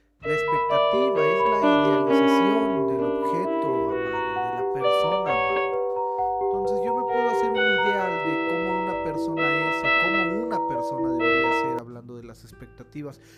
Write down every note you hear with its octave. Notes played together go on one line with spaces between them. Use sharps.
A#4 E5
B5
D5 E5
G4
A#4 C#5
B5
D4 E5
G4
C#4 A#4
B5
E5
G4
D4 A#4
B5
E4 E5
G4
F#4 B4
A#5
F#5
G4
B4 D5
A#5
C#5 F#5
G4
B4
A#5
F#5
G4
B4
A#5
A#4 F#5
G4
B4 F#5
A#5
D5 E5
E4
B4
A#5
D5
E4
B4 E5
A#5
D5 E5
E4
B4
A#5
D5
E4
A#4 E5
A#5